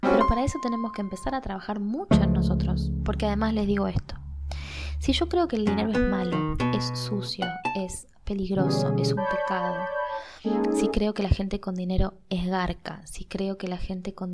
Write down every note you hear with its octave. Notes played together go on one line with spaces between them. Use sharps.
G3 C4 C#4 F#4
C6
C#2 F3 G#3 A3
F#2
B3
D#3
B2
F#5
A5
B2 D3 E3 G3 C#4 G#4
C#5 D5 A5 B5 G6
G#3 A#3 C#4 D#4 G#4 A4